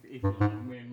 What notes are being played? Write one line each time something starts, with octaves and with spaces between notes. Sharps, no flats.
G2
G#2